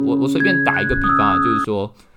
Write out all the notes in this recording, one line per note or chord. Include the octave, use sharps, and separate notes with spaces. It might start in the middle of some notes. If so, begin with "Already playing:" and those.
Already playing: C#3
G#6
F#6
D#6
E6
D#6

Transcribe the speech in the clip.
我我随便打一个比方啊，就是说